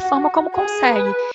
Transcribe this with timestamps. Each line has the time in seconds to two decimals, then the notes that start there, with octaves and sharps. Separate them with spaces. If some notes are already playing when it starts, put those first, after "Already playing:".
Already playing: F#4
0.54 G#4
0.83 B4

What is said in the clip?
forma como consegue.